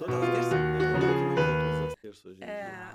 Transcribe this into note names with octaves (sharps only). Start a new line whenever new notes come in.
B2
F4
D#2 F#4
F#4
C#3 F3
F#4
G#4
D#2 B4